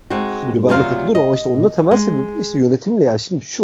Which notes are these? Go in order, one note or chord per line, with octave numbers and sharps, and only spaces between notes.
G#3 C4 D#4 F#4
D2 C3 F#3 B3 F4 F5
D#5
G#3